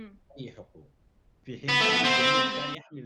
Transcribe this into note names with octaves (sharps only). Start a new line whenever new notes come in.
B3
A3
B3
C4